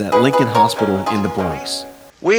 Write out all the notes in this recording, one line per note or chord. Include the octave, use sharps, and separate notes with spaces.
B2 G#3 C#4 G#4 B4
G#4 B4
A#4 C#5
B2 G#3 C#4
F4 G#4
B2 G#3 C#4